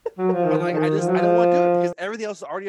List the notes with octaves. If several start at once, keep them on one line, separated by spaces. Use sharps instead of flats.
F#3
F3
D#3
F3
D#3
F3
F#3
F3